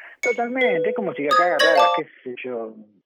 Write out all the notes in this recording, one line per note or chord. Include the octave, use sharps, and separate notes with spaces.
C#7
B4
C5 D#6 G#6
C5 D5 C#6 G#6 A#6 F#7
F5 A5 D6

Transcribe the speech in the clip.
Totalmente, es como si acá agarraras, qué sé yo,